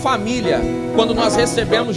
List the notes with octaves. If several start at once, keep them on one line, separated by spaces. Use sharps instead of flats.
A#3 E4 F#4
E2 E3 D#4
C4 D#4 E4 G#4 A4
C#4 F4 D#5 G#5
E4 B4 C#5 D5 E5